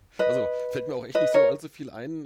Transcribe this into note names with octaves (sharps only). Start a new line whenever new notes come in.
B4 D#5
B4 D#5
A#4 C#5